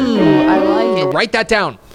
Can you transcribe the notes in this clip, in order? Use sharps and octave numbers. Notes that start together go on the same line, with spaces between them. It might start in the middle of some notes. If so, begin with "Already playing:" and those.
C#3 D#4
C3
B2
C3
F#3